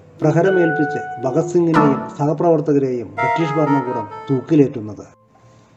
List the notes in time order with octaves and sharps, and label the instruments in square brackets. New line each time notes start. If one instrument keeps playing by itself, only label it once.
[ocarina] E4
[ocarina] A4 [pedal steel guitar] F#5
[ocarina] F4
[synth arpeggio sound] F#3 A3 D4 E4 A#4 B4
[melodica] A#4 E5 F5
G#4
A4 A#4
D#4
A4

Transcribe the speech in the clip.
പ്രഹരമേൽപ്പിച്ച് ഭഗത് സിംഗിനെയും സഹപ്രവർത്തകരെയും ബ്രിട്ടീഷ് ഭരണകൂടം തൂക്കിലേറ്റുന്നത്.